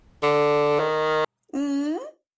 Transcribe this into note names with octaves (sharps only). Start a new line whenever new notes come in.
D3
D#3